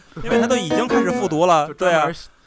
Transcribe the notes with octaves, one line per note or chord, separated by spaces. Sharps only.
A#3
B3
B3 D#4
A#3 C#4
B3